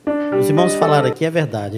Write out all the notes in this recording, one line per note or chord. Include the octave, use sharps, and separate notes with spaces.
D4
G3
D#5
A4